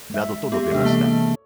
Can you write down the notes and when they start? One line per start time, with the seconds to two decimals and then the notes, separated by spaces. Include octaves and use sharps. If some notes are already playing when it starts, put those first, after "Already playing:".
0.10 G#3 E5
0.52 B3 G4
0.71 C3 G#3 D4 A4 E5
0.84 E3 G#3 A#3 E5 A5